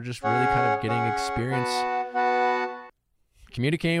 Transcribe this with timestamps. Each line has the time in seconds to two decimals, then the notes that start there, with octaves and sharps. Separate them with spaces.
0.23 C#4 G#4 C#5 F#5
0.87 C#4 G#4 C#5 F#5
1.51 B3 F#4 B4 F#5 A5
2.13 B3 F#4 B4 F#5 A5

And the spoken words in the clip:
just really kind of getting experience communicating